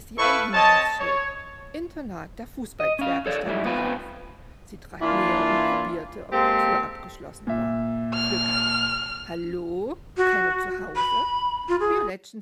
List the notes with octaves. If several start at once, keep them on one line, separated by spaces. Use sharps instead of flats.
E4 A4 B4 F5 C#6
C4 C#5 D#5 A5
C#5
D#5
C#4 F5
A4 C#5 D5
G#2 F#3 G3 A3 E4
B3 C4 F4 B4
E3 A#3 D4 E4 F4
G#3 A#3 C4 G4 A4 C5
A#2 E5
F6
F#4
B5
F4
G#4